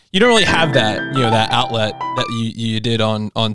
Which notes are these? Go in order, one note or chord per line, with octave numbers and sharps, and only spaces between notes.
B6
A6
C2 C3 E3 A3 E4 G6
A6
G6
E6
G5
A5
G5
B5
D6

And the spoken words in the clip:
You don't really have that you know that outlet that you you did on on